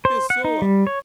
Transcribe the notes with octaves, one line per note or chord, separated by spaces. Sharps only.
C5
F#5
D#4
G3
C#5